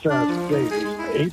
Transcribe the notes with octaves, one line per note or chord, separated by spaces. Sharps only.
D4
F3
D#4
G#4
G#3
E4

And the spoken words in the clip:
sized gator. He